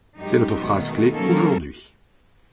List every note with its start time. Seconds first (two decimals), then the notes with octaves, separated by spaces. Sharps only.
0.17 F#2 G#3 D#4 G4
0.57 B2 D#3 A3
1.14 F3 F#3 A#3 C#4 A4 A#4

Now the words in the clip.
C'est notre phrase clé aujourd'hui.